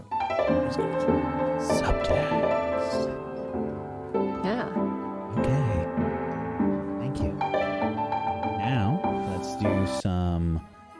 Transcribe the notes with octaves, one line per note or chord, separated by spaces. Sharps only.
A5
G5
E5
D5
E2 D3 C4 C5
A4
C5
E2 D3 C4 A4
C5
C3 E3 A3 D5
E5
E5
D5
C3 E3 A3 A5
D5
E5
C5
D2 C3 A3 C5
D2 C3 A3
G2 G3 C4 E4 A4
G2 G3 C4 E4
E2 C3 A3 C5
C5
E2 C3 A3
G2 D3 G3
G2 D3 G3
G5
D5
E5
A2 A3 D4 G5
A5
G5
G5
A2 A3 D4 G5
G5
C2 C3 G3 E4 G5
C2 C3 G3 E4 D5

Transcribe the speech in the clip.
It was good. Subtext. Yeah. Okay. Thank you. Now, let's do some